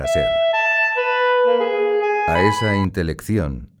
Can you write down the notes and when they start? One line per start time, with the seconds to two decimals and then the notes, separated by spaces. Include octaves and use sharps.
0.04 E5
0.53 A5
0.96 B4
1.46 A#3
1.60 G#4
2.02 G#5
2.35 B5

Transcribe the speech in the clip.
a ser. A esa intelección,